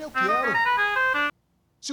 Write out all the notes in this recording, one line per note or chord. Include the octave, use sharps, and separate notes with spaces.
C4
D#5
C#4
A#5
B4
G#4
C5
D4